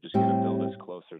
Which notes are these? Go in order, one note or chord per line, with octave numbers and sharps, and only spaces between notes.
A2 G3 C4 G4 G5